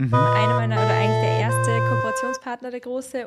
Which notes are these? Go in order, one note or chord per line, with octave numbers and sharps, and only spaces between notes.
A#2 B4 D#5
A4 E5
C5